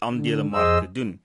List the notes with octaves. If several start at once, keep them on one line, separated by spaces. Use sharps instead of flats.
D3
F2 G#4 C5 D#5 E6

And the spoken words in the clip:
aandelemarke doen.